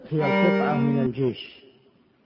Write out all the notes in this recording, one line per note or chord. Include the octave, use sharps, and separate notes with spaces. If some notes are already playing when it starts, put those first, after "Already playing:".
G3 A#4
A#3